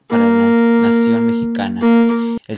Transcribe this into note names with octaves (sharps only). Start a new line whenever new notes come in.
A#3
A#3